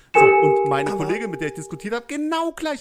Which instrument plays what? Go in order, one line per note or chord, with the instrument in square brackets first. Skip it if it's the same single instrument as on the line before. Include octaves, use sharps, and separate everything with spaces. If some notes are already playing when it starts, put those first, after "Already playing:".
[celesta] G4 A4 A#4 G#5 C#7 E7